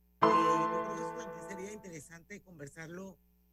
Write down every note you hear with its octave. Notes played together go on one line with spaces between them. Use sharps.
E3 A3 C6